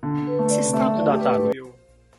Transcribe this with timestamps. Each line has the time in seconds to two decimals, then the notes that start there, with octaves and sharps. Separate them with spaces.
0.03 D3
0.27 B4
0.39 A3
0.50 D5
0.73 A3 E5
0.97 D5
1.09 G4
1.21 B4